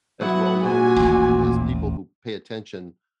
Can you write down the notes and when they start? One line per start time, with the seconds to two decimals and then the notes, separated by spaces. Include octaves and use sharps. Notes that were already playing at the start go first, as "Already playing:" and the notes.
0.21 F#3 B3 E4 F#5
0.63 A#2 F#4 G#5
0.96 D#1 A1